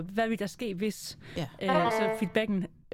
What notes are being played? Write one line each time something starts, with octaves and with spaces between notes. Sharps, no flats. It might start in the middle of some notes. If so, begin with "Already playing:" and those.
C4
D#4
F4
A#3
A3